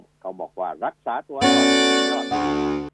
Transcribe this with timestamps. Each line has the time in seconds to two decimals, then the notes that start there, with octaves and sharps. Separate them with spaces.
1.41 A3 B3 C#4 F#4 D5
2.31 D2 F#5